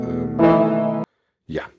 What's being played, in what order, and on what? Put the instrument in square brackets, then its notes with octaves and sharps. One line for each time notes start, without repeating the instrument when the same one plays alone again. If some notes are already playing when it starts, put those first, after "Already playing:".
Already playing: [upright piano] B2 A3
[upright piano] D#3 A3 E4 A4 D#5 [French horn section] E3